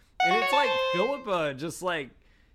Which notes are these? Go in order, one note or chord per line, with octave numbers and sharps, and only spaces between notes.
F#5
F#4
C#5
A5
C5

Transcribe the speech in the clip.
And it's like Philippa just like